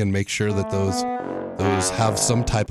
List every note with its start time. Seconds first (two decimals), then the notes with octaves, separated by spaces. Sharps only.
0.50 A3
0.87 B3
1.19 F#1
1.59 F#2
2.02 G#1